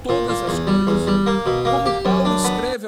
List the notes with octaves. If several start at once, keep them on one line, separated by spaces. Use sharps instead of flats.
A#2
A#2
E2
G3
E2
G3
A#3
B2
A#3
G4
F#2
D4
B3